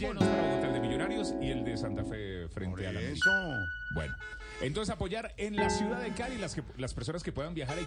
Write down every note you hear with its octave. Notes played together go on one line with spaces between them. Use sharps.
G#3 C4 C#4 E4 F#4 A4
F#6
F#3 G#3 G#4 A5 G6 B6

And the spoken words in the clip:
llenos para Bogotá, el de Millonarios y el de Santa Fe frente Por a la eso. Bueno, entonces apoyar en la ciudad de Cali las, que, las personas que puedan viajar hay